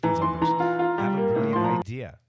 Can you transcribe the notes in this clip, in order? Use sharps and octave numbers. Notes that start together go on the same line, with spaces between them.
E3 A#5
E3 C6
E3 A#5
F4
F4
G3
A#3
A2
F3 C6
A#5